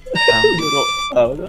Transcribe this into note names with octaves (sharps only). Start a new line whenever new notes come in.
A#5
D6